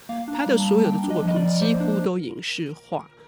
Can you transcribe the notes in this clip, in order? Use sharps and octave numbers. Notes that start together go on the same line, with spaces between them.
A#3 F5
D4
A#5
G3
A5
G3
A#3 G5
D4
D#5
F3
D#5
D5
F3
A#3 C5
D4